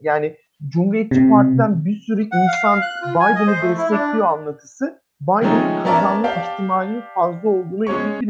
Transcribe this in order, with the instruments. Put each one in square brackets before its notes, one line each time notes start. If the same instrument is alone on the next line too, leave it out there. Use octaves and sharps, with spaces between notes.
[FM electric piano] C3
[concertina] F#5
F5
F5
F#6
F4
G#5
D#5
C5
A3
E4
D4
[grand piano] D#3 F3 G#3 A3 C#4 D#4
B3 C#4 A#4 D5 E5 A5
G4 D5 F5 G5 A5
G#3 C#4 C#5 C#6